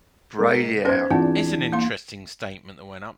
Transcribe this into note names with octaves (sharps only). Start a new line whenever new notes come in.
G#3 A#4
B3 C#4 B4 C5 G#6
E2 C4 D4 F4 F#5 A5
A#3 F5 C6